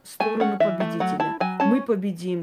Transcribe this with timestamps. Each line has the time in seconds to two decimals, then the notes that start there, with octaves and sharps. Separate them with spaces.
0.20 A3 G#5
0.40 C#4 F#5
0.60 E3 E5
0.80 A3 E5
1.00 F#3 F#5
1.20 E4 A5
1.40 F#3 G#5
1.60 C#4 A5